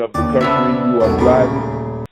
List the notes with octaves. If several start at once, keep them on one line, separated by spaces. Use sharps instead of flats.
D#2 D5
C#3 B3 C4 D4 E5 F7
E1 B1 F#2 F#3 A4
D#1 A2 C#3 A#4 B5